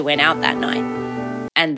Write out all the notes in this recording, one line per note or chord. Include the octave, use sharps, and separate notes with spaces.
B2 A4
B3 D4
B2 G4
B3 D4 A4
B2 G4
A3 D4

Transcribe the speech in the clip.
went out that night and